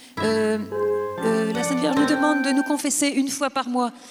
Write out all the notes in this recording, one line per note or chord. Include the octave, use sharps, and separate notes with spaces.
G2 E4 E5
G#4 C5
F3 C#4 G4 A5
D5 F#5
C4 C#4 A4 D5 G5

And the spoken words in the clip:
Euh, euh, la Sainte Vierge nous demande de nous confesser une fois par mois,